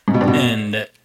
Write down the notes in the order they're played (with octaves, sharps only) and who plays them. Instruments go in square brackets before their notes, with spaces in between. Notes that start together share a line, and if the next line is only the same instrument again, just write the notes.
[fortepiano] G#2
B2
G2
B2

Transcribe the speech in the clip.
And